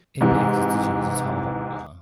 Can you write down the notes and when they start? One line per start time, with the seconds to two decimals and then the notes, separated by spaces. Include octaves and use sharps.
0.21 G#2 C3 E3